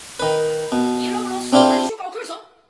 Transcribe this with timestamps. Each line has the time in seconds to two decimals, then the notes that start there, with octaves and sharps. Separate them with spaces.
0.20 D#3 B4
0.72 B2
1.52 C4 D4 E4 F4 G4 C5